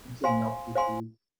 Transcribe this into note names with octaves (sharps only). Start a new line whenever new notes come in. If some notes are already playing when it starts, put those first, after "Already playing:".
C5 F5 G#5 C6
C5 F5 G#5 C6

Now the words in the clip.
Kimsenin yaptığı şeyi